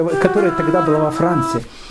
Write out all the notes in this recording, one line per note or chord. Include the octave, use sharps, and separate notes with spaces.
G4
F#4
F4
E4
D#4
E4
D#4
E4